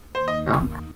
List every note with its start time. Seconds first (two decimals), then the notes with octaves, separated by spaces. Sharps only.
0.15 D#2 D#3 A#3 C5
0.28 D#5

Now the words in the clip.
Ja.